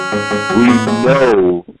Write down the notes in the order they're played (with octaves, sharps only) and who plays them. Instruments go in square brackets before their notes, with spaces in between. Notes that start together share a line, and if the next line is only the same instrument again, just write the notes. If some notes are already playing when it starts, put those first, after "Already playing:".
Already playing: [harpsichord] F#3 [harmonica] C#4
[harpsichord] G#2
G#2
F#3
[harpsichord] A2 [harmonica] B3
[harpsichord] A#1 [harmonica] G#3
[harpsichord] E3 [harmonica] G3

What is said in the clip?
we know